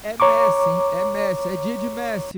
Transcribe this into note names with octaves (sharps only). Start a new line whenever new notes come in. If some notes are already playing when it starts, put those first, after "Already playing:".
C#5 A#5 C#6 D6